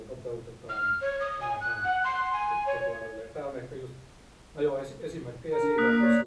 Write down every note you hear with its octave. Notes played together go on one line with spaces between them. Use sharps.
F6
C#5
D#6
G#5
F#6
F#5
C6
G#5
C#5
A#4
D4
A#3 D#6 F#6 B6
C#5 D5